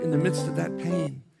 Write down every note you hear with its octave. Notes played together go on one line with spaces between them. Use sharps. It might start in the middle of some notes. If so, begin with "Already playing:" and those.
Already playing: B3
D3
C4
G3
E4 C#5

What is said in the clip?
in the midst of that pain.